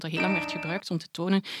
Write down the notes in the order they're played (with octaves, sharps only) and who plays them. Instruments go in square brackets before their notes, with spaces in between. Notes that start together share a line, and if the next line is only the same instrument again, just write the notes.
[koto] D4 D#4 E5 [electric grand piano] D7 E7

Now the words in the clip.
dat heel lang werd gebruikt om te tonen